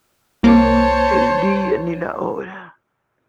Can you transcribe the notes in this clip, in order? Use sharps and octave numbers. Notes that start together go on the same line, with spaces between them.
C2 A#3 C5 C#5 A5 D6